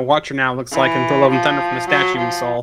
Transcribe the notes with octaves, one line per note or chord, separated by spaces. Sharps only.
E3
F3
F#3
F3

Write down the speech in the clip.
Watcher now. Looks like in Thor: Love and Thunder from the statue we saw.